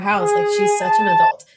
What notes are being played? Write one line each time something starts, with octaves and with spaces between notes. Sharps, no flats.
G#4
A5